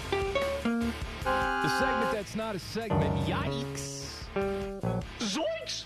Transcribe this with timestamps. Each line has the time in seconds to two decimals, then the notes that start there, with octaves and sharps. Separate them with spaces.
0.12 G4
0.35 C#5
0.65 A#3
1.26 C4 G4 C5 G#5 F6 F#6
2.90 C#2 F#2 D#3 D4
3.47 C#3
4.36 G3
4.83 A#1 F#3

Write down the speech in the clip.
The segment that's not a segment, yikes! Zoinks!